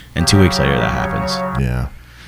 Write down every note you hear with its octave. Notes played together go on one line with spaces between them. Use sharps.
C#3 F#3 G4
C#5